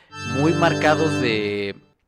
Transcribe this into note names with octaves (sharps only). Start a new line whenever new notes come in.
G2 D3 A5 E6 G6